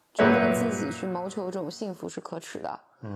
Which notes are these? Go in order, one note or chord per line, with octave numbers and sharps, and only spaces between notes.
F#2 A#2 B4 C#5 E5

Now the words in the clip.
就是为自己去谋求这种幸福是可耻的，嗯，